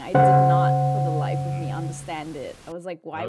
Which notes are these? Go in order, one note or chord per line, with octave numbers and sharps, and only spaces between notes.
C#3 C5 F#5